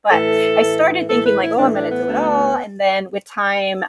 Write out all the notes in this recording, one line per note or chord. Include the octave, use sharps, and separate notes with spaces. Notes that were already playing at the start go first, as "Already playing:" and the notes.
A2 E3 A3 A4
A2 E3 A3
A2 E3 A3 A4
B4
E4
A2 E3 A3 D4
D4
B3
D2 D3 A3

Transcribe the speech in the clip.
But I started thinking, like, oh, I'm going to do it all and then with time